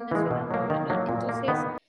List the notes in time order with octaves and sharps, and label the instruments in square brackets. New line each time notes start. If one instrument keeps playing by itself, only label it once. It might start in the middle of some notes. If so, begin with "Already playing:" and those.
Already playing: [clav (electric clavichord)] A#3
E3 G#3
B2
F#3 A#3
D#3
F#3 A#3
A#2
A#3
D#3 B3